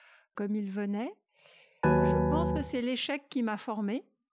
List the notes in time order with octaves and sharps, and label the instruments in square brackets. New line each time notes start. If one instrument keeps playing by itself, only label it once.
[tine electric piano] D#2 F#3 B4 G#5 A5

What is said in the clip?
comme ils venaient. Je pense que c'est l'échec qui m'a formée